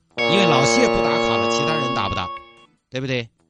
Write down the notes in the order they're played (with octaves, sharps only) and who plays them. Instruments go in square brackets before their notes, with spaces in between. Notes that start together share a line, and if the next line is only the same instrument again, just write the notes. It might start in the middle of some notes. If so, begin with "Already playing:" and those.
[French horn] A#2 [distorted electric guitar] C#5